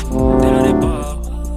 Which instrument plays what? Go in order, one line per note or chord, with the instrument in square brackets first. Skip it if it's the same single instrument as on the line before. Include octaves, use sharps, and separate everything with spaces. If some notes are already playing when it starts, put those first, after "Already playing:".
[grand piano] A2 [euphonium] C3
[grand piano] F#3 A3 D4
A2
F#3 A3 D4
B2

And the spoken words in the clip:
Dès le départ,